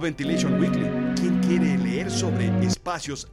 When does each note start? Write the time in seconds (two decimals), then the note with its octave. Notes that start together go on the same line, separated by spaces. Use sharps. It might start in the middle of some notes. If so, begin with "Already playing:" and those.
0.20 C#3 F#3 B3 D#5
2.00 G#2 F#3 A#3 F5
2.30 C#5